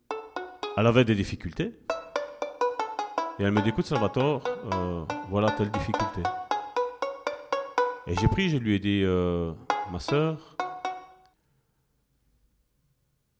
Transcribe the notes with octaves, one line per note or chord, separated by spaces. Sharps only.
A4
F#4
G#4
E5
D5
D5
B4
A4
G#4
E4
D4
C#4
G#3
B3
E4
D4
D4
C#4
D4
E4
F#4
G#4
B4
C#5
D5
C#5
B4
A4
G#4
E4
F#4
F#4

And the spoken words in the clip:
elle avait des difficultés. Et elle me dit, écoute Salvatore, euh, voilà telle difficulté. Et j'ai pris, je lui ai dit, euh, ma sœur,